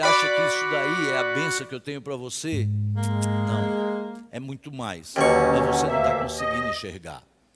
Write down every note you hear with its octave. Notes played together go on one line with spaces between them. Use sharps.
F#4 D5 B5
G#2
G#3 A#3
D#2 B2 D3 F#3 C#4 C#6
D2 A#3 E5
D#5